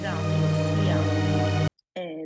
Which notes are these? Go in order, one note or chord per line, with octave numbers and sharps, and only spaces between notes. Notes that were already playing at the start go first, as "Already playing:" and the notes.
Already playing: G2 D#3 D#5
D#5
F#5